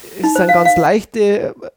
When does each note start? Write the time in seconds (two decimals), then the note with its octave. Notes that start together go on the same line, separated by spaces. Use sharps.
0.24 D#4
0.36 C5
0.49 F5
0.65 F5